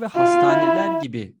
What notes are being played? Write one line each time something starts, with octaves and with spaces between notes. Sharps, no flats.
F4
E4